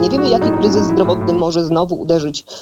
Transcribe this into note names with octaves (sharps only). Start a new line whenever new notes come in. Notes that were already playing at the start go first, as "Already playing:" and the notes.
Already playing: A2 G#4
F#3
F#4
F#3
A2 D#4
D#4
F#3
C#4
A2 D#4
F#3 E4
A2
A2